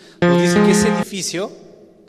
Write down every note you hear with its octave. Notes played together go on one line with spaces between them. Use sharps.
F3
G#3